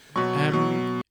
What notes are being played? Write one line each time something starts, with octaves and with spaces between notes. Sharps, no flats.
B2 F#3 C#6
B2 F#3